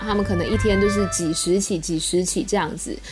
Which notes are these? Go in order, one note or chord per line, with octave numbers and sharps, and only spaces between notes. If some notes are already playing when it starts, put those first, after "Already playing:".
Already playing: D5
C3
G2
A4
G2 C5
A2
G2 C5
A2
G2 D5
E5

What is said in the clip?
他们可能一天就是几十起、几十起这样子，